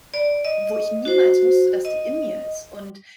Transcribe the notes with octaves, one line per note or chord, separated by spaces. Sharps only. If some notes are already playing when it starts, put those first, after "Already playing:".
D5
D#5
F#4 C5
D#5